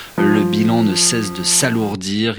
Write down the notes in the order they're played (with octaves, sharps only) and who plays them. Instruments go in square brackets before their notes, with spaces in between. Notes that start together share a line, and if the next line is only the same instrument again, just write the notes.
[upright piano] F3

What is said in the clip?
Le bilan ne cesse de s'alourdir.